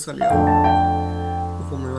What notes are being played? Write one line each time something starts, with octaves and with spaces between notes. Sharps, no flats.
F5
F2 D3 A3 G5
A5
G5